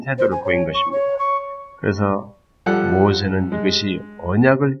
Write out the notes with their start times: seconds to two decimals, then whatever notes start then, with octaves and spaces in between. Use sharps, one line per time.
0.18 C5
0.31 G#5
0.44 C#5
0.74 C#6
0.93 C#5
1.19 C#6
2.66 F3 G3 A4 F#5 F#6
3.52 G#3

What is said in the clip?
태도를 보인 것입니다. 그래서 모세는 이것이 언약을